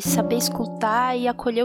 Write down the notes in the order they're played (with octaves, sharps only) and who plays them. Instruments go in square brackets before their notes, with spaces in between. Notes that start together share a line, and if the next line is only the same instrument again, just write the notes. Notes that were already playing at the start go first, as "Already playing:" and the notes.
[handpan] F3 C#4 D4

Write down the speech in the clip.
saber escutar e acolher